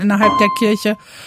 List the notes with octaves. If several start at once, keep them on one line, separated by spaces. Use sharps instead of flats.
C6